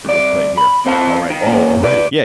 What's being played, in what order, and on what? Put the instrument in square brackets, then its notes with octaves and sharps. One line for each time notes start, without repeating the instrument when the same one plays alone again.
[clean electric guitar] C2 D5
B5
E2 C4 C5 F5 A5
D#3
A#3 C#4
B4 D5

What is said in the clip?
that was played here already. Oh, already? Yeah,